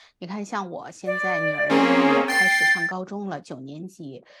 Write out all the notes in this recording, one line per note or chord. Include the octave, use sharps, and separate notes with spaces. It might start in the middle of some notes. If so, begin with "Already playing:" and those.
D5
A#3 C4 C#4 G#4
G5 A6 C7